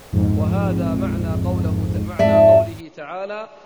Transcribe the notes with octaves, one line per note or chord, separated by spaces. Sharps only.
A#1 F2 G#2
F2 G#2 D5 E5 A5